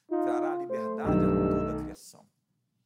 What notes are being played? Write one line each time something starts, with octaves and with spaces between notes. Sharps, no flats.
D#4 F4
A3 C5
B1 G2 D#3 E6